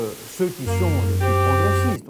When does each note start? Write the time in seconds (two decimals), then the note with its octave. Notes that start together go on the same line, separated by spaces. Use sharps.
0.66 F#2 A#3
1.20 C4 G4